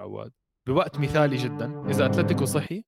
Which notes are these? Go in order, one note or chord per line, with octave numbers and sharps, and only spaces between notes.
D3
G#2 B2 D3 E3 G3 C4